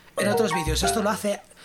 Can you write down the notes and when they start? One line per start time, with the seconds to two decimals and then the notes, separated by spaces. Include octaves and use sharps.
0.18 C#5 D#5 A#6 B6
0.32 A#4 F#5
0.51 G5 A#5 C#6
0.67 B1
0.83 G4 F5 F#6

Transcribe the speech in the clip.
en otros vídeos. Esto lo hace